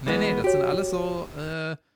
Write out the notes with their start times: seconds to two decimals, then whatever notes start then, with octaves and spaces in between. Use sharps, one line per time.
0.06 E3 G#3 B3
0.44 F#4 G4 C#5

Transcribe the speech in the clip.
Nee, nee, das sind alles so äh,